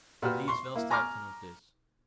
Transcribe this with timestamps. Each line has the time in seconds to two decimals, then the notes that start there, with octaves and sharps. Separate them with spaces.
0.22 A#2 F#4 G4 B4 F6
0.48 C6 C#6
0.75 A#3 E4
0.90 G#5 A#5 C#6 D6 F6